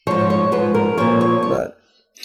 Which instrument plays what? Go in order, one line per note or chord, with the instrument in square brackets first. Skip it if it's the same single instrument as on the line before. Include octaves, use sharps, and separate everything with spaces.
[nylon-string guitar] G#2 F3 C#5
C#5
G#2 F3 B4
A#4
A#2 F3 C#5
C#5
C#5